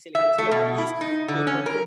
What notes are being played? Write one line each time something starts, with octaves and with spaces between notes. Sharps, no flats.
E5
A3
B2
E4
D#4
D3
C#4
A#4